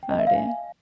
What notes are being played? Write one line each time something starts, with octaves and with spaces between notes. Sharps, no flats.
G5
D#5
E5
F5
G#5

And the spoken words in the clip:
Ferdig.